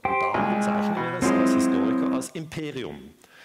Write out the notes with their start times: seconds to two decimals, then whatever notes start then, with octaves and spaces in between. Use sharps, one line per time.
0.05 G4 C5 G5
0.34 C2 A#2 G#3 G#5
0.97 B2
1.22 F#2 F3 G#3 C4 E4